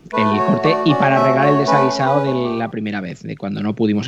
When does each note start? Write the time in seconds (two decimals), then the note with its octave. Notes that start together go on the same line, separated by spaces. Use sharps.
0.13 A3 B4
0.32 F#4
0.39 C#5
0.51 A3
0.64 D5
0.70 F#4
0.90 C#4 D5
1.09 A3
1.16 E5
1.28 F#4
1.41 C#5
1.48 A3
1.67 C#4 B4
1.87 C#4
1.99 C#5
2.06 C#4 B4
2.25 A3
2.44 G4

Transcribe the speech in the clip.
el corte y para arreglar el desaguisado de la primera vez, de cuando no pudimos